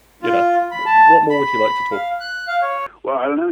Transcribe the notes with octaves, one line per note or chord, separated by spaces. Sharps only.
F4
B5
A5
B5
F5
F#6
F5
C#5